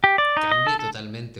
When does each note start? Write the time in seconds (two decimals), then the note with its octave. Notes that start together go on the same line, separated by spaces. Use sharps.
0.04 G4
0.18 D5
0.37 D#4
0.52 D#5
0.67 A4
0.79 A4